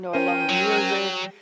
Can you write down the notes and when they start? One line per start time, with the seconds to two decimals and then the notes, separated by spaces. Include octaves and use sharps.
0.13 C#4 A#4 C5 G5 D#7
0.50 F#3